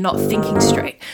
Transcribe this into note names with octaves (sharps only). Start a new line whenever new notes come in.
G1
D#3
G1 A#3